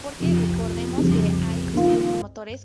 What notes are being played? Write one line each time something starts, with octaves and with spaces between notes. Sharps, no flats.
F2 C3 F3
F2 C#3 G3 C4
D#3 A#3 F4